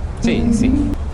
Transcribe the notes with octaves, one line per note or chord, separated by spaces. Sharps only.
A#3
A#1 G#3
A#3
G#2 C4
D4